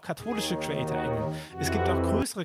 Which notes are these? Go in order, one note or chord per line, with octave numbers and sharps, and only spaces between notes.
D#2 D#3 G#4
F#4
F2 C3 E3 F#4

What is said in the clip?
katholische CreatorInnen. Es gibt auch größere